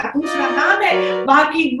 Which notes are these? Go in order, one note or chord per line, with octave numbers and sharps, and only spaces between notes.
D#4 F4 D5 D#5
F#3 A#4 B4 D5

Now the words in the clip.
दूसरा नाम है। बाकी